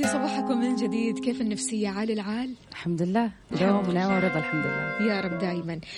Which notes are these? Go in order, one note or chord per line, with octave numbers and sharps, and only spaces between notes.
G#3 C4 E5
A#2 B3
B3 C5 F5
G3 A#4
E4 C#5